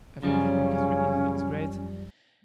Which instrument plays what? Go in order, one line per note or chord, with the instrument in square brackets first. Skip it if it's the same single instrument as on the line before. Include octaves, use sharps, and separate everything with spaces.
[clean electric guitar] F#2 F3 G3 [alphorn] C#3 [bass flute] C#4